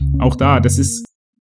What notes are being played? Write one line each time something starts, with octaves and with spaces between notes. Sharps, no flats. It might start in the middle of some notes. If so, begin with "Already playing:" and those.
Already playing: C#2 C#3
C#4
B3
F#2 C#3 A#3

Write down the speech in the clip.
Auch da, das ist